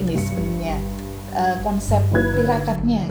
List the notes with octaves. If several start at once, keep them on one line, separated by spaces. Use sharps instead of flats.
G2 C#7
D#3 F#3 A#3 E4 B4 G#6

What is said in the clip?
ini sebenarnya eh, konsep tirakatnya